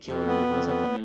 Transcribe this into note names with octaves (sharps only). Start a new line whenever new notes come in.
F2
B3
F2
B3